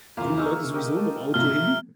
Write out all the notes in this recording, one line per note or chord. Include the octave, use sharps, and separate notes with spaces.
E2 C#3 A#3 F4 A#5
D#4 G#4 C#6 E6 F6
G4 A#4 D#5
A5
C3 F4 A4 E5 A#5 F6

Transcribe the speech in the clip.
kommen die Leute sowieso mit dem Auto hin.